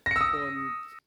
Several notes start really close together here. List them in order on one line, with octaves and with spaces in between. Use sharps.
A#6 C#7 E6 D#6